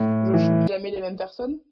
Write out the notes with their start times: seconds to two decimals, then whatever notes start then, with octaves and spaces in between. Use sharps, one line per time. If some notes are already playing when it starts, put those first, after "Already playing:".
Already playing: A2
0.34 E3